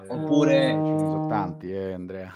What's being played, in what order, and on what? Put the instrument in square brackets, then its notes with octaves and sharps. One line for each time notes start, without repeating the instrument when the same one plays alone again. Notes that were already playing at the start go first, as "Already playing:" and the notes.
[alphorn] D#3